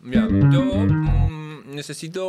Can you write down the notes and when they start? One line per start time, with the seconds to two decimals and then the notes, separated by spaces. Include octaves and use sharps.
0.15 A3
0.29 G2
0.41 C#3
0.58 C4
0.73 G2
0.89 D#3
1.06 F1